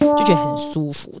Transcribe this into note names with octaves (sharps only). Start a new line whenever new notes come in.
D4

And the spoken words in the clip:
就觉得很舒服。